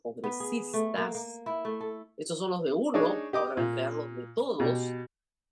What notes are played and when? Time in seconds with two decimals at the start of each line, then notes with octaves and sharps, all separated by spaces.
0.24 B3
0.40 G#4
0.74 A3
0.98 A#3
1.15 A#3
1.46 E4
1.65 A3
1.81 A4
2.94 D4 D#4 G#4 C#5
3.33 G4 D#5 D6
3.57 A#2
4.60 B2 G4